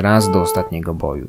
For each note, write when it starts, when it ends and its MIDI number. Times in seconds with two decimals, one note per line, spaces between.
0.15 0.64 69